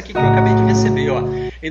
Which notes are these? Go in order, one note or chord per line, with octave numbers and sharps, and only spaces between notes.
A2 C#3 F#4 D#5 A#5